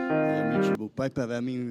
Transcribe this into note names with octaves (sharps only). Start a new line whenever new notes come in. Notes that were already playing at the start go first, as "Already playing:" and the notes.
Already playing: C4 F4
D#3
G3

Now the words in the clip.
agli amici di Bupai per avermi